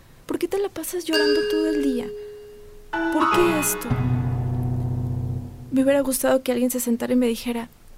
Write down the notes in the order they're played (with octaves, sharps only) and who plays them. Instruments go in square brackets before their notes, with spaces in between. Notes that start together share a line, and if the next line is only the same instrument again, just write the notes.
[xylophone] G#4 G6 G#6
[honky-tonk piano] E4 A5 F#6
A#5 B5 C#6 D#6 E6 F#6
B1 G#4 D#7
[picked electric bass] F#1 B2 B3